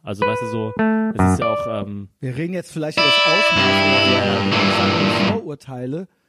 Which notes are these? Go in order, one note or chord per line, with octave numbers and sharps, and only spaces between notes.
B4
A3
F#2
D5
E4 D5
G2
A#2 E3